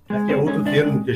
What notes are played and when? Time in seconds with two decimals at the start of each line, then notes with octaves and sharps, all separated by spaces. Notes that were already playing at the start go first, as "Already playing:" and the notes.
0.10 G#3
0.29 F#2 C4 C5
0.47 G#3 C#4 C#5
0.65 D#3 D4 D5
0.85 G#3